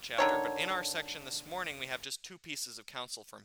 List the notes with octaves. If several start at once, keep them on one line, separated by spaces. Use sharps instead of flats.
D3 D#3 C#5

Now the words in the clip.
chapter, but in our section this morning we have just two pieces of counsel from